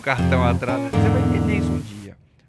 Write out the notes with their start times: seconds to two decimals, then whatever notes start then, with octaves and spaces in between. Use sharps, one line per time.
0.18 F2 C3
0.68 A#2 C#4
0.93 E2 G#2 D3 A#3